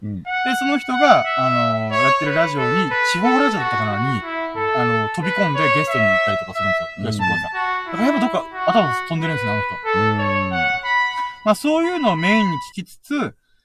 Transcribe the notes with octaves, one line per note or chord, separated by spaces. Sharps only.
F#5
F#5
E5
C#5
B4
A4
B4
A4
F#4
F#4
E4
A4
B4
C#5
E5
E5
A5
F#4
E4
F#4
B4
A4
C#5
F#5
B5
B5
B5